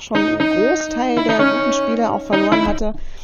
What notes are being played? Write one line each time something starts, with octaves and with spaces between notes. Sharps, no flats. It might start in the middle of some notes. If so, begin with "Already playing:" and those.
D#4
D#4
E4
D#4
C#4
D#4
E4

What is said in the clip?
schon einen Großteil der guten Spieler auch verloren hatte,